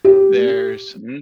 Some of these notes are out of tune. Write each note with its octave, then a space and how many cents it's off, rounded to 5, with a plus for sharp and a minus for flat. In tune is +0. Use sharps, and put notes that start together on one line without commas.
G4 -10